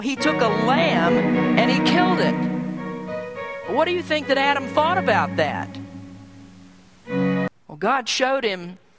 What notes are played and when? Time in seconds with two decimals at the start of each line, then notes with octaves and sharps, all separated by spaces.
0.18 D#3 F#3 B3 D#4 A#4 C#5
0.47 A#4 C#5
0.76 F#4 A#4
1.05 G#4 B4
1.33 A#4 C#5
1.63 A#4 C#5
1.91 A#4 C#5
2.77 A#4 C#5
3.07 B4 D#5
3.35 A#4 C#5
3.64 G#2 F#3 C#4 B4 D#5
4.22 G#4 B4
4.51 A#4 C#5
7.10 C#3 F#3 C#4 B4 D#5